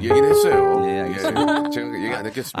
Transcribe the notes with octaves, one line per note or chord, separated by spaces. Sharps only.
G#4
G#4
G4
D4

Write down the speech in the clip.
얘기는 했어요. 예, 알겠습니다. 제가 얘기 안 했겠습니다.